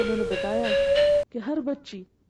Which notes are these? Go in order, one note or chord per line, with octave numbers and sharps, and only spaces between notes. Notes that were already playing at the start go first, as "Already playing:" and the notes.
Already playing: A#4
C#5
C#5
D5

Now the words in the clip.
انہوں نے بتایا کہ ہر بچی